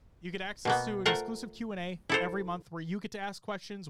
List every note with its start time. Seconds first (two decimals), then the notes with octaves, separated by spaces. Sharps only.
0.65 B2 A#3 B3
1.06 A3 F4 A#4 C5 F#5
2.09 E4 A4 C5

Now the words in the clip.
You get access to an exclusive Q&A every month where you get to ask questions,